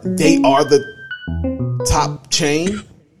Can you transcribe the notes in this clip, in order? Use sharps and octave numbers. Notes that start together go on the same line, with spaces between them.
F#3
C#4
G6
F#6
E2
C4
B2
B4
D3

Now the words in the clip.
they are the top chain,